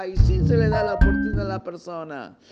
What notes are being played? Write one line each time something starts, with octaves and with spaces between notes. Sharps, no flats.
B1 A2
F#2 D#3
D#5 F5 A#5
G#3 C#4 G6
A2 D#4